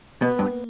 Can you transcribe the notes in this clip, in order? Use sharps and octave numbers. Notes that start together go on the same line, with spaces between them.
B2 B3
G2